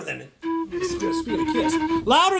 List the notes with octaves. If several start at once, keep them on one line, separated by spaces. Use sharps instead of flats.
E4
F4
F#4
F4
E4
D#4
E4
D#4
E4
D#4
E4
D#4
E4